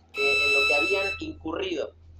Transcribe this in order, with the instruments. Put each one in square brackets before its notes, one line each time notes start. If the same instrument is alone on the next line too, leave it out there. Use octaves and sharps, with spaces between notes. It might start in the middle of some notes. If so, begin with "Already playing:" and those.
[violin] E6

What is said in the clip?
en lo que habían incurrido.